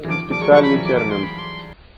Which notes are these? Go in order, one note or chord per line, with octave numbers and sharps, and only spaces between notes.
E3
D#3 F3 D6
F3 G3 D6
F#3 G#3 C#6
F3 G3 C#6
B5
E3 F#3
D6
D6
C6
B5
C6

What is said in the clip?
специальный термин.